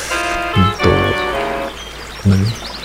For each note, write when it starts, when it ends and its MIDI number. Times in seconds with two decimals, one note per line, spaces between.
0.10 0.51 64
0.10 0.51 65
0.10 0.51 72
0.10 0.51 75
0.10 0.51 77
0.54 0.72 65
0.54 0.72 68
0.54 0.72 69
0.80 1.31 43
0.80 1.31 54
0.80 1.31 66
0.80 1.31 74
1.33 1.66 39
1.33 1.66 45
1.33 1.66 49